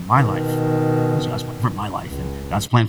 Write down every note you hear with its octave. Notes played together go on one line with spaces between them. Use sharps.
B2 D#3
C#2